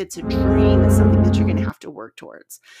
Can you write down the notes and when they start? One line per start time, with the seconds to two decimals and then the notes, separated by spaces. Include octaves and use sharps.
0.19 C2 F#2 G#3 A3 C4